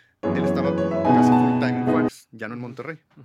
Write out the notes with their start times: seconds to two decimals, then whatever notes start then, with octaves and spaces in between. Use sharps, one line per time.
0.23 F#2 E3 G#3 B3 C#5
0.44 C#5
0.64 B4
0.78 C#5
0.91 E5
1.05 B2 G#3 B3 D#4 G#5
1.18 F#5
1.32 A5
1.86 B2 G#3 B3 D#4